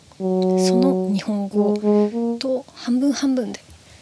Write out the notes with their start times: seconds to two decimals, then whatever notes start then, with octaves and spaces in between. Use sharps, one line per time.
0.21 F#3
1.54 G#3
1.83 G#3
2.13 A#3